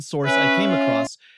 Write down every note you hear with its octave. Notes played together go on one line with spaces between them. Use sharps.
C#4 B4 E5
F4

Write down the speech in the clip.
source I came across